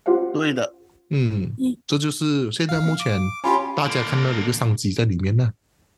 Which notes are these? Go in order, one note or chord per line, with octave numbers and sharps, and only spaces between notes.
C#4 F4 G4 C5 F5 F#5
F5
D6
C#4 F4 G4 G#5 B5 C6
D3 A#3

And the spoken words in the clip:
对的，嗯嗯，这就是现在目前大家看到的一个商机在里面呢。